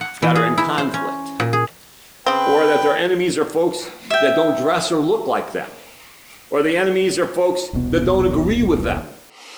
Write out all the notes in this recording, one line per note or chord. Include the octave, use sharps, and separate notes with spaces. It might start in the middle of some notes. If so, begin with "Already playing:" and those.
F#5
E3
G#4
E4
C5
C#4
A#2
G#4
C#3 C4 B4 G5
E5 G5
E1 C2 B2 B3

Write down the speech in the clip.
that are in conflict, or that their enemies are folks that don't dress or look like them, or the enemies are folks that don't agree with them.